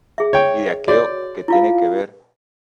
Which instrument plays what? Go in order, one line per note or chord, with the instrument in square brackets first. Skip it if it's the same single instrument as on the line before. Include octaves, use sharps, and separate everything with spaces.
[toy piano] G#4 E5
[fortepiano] C#5 G5
[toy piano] F#4 C#5 [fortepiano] D5
[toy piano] E4 F4 F5